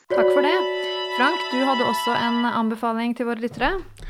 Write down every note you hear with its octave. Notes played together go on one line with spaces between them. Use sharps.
F#4 C#5 D5 E5 A5 B5